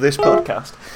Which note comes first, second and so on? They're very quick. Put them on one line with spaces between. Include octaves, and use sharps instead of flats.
G#4 E5 F4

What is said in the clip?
this podcast.